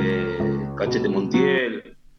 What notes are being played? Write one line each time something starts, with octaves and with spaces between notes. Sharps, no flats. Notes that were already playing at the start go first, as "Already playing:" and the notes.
Already playing: C#2 A#4
C#2
B2
F#3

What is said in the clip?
Cachete Montiel,